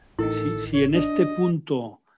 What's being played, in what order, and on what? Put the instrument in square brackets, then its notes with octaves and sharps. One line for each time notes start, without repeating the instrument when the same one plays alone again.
[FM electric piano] A1 D#3 [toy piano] E4 [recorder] A4
[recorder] C#5
[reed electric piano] D4 [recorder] D#5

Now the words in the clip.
si, en este punto